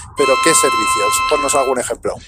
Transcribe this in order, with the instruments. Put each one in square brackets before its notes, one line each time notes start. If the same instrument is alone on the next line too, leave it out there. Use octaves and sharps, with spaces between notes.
[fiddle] C6 E6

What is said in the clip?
pero ¿qué servicios? Ponnos algún ejemplo.